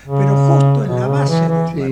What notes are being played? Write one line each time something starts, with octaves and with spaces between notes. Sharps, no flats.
C#3
B2
C#3
E3
E3